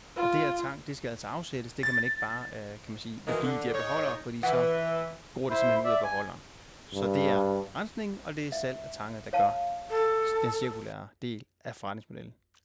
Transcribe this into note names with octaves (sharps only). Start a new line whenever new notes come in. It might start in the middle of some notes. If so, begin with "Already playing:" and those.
F4
A6
D#3 E3 F#3 G#3 A#3 D#4
D3
G#2 D#4 C#5
E3 F#5
E4 C5
D5 E5
G#5
G2
E5
C#5 F5 A5
A4